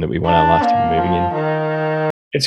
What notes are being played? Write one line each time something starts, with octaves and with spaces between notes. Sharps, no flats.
D4
A#3
F3
D#3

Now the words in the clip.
that we want our life to be moving in. It's